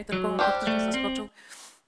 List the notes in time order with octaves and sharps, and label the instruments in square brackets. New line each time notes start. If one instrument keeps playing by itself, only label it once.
[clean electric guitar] F#3
[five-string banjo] G3 D4 G4 C5
[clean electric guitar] A3
C4